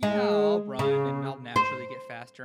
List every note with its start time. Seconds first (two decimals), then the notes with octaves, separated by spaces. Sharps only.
0.03 G#3
0.79 C#3
1.56 C5